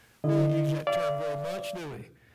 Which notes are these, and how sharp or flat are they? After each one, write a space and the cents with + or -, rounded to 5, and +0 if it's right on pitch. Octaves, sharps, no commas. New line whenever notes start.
D3 +0 E4 +0 D#5 -25
D5 -20 F5 -40